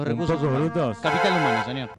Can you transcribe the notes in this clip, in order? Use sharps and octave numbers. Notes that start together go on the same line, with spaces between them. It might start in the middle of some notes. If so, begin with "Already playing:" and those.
A#3
A4 C5 F5 F#5 G#5 B5